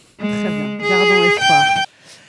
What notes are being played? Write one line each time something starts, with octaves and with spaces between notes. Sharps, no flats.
G#3
G#4
G5